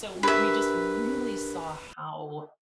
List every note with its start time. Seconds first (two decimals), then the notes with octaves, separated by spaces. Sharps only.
0.23 D4 G4 A#4 B4 E5